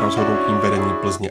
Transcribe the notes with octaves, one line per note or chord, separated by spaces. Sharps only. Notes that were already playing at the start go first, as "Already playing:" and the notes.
Already playing: C#4 E4 C#5
D4 F#4
E4 G#4 C#5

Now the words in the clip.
rozhodnutím vedení Plzně